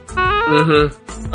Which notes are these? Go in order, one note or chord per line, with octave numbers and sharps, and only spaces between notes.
F#4
G#4
A#4
B4